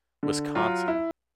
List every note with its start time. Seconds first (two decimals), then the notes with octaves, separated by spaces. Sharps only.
0.23 D3
0.55 F#3 F4
0.88 E4